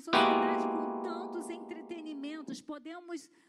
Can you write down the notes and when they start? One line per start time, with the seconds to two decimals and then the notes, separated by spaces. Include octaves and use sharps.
0.13 G#3 A#3 B3 E4 F#4 G4